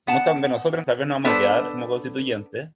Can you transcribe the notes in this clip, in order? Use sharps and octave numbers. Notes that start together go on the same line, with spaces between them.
B3 F#5 A5
B3 D4 A4 B4 C5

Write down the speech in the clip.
muchas de nosotros tal vez nos vamos a quedar como constituyentes,